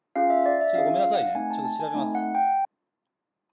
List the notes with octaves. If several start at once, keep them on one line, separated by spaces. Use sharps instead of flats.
C#4 F4 G#4 F5
E5
D5
E5
C#4 F4 G#4 F5
F5
F#5
A3 C4 D#4 G#5
A5
A5
G#5
A3 C4 D#4
F#5
G5